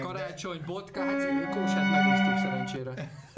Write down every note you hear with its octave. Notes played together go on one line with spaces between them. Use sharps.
C#4
G3 F#5